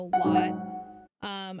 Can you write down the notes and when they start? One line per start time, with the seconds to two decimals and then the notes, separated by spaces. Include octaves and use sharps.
0.13 F#5
0.24 G#2 F#3
0.35 F#5